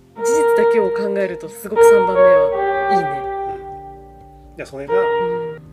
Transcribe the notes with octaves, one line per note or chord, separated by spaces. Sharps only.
A#4
A#4
C#5
G4
A#4